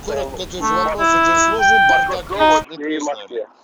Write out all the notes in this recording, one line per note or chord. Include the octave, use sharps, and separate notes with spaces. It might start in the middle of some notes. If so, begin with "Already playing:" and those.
A3
E4
G5
D#4